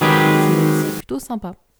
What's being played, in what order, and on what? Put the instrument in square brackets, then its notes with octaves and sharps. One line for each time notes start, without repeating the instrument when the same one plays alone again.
[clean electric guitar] D#3 F#3 G#3 C4 G4 B4